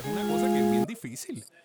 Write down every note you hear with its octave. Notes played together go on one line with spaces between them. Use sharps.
G#3 G#4 G#5
F4 G#5
F4 F5
G#3
G#4 G#5
G#3